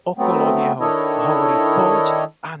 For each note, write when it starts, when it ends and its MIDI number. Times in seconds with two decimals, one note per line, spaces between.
0.18 0.72 54
0.18 0.72 57
0.18 0.72 59
0.18 0.72 60
0.80 2.24 51
0.80 2.24 62
0.80 2.24 64
0.80 2.24 69
0.80 2.24 73
0.80 2.24 75